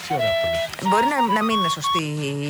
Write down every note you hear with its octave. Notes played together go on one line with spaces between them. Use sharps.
F#5
E5
A#5
A#5
B5
D#6
C#6
C#6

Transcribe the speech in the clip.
Τι ωραία αυτό λέει. Μπορεί να, να μην είναι σωστή